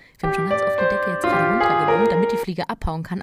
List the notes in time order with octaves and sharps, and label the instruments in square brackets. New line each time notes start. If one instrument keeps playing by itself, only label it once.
[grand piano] G4
D5
C5
F4
G4
G#4
A#4